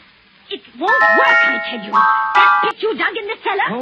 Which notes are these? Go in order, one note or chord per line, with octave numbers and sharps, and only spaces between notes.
C6 E6 A6
E5 G#5 E6 A#6
F6 A#6 C#7 F7
A5 B5 C#6 D#6 E6 G6
G#5 B5 D6 F6 G6 B6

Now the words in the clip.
It won't work, I tell you. That pit you dug in the cellar.